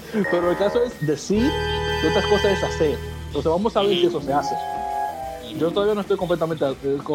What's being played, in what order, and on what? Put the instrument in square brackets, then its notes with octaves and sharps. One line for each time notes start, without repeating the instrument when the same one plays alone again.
[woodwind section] D#2 [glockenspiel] A#6
[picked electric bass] D#1 [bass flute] G#4 [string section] B4 A5 G6
[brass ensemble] A3 F4
D3 F3 C#4
G4 C5 C#5 F5 F#5 G#5
B4 D#5 E5 G5
F3 C4 D#4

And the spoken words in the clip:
pero el caso es decir y otras cosas es hacer. Entonces vamos a ver si eso se hace. Yo todavía no estoy completamente, eh,